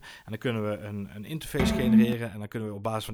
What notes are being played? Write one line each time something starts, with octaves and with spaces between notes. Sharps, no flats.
A3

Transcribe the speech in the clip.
En dan kunnen we een, een interface genereren en dan kunnen we op basis van